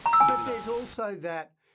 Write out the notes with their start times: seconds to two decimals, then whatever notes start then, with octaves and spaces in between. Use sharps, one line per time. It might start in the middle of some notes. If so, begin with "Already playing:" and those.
0.06 A#5
0.13 E6
0.20 G#5